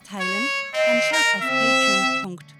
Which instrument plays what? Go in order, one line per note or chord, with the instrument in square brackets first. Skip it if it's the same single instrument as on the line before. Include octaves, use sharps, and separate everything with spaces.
[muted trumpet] C#5
[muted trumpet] C4 [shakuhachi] D#5
[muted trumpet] A#4
[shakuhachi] C4 [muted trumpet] E5